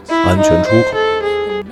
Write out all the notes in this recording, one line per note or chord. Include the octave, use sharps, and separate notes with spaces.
E4
D#4
C5
A4
G#4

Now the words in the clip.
“安全出口”。